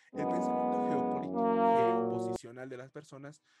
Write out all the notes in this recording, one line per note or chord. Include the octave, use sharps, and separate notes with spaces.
F#2 E3 G#3 B3
A#3
A#2 F#3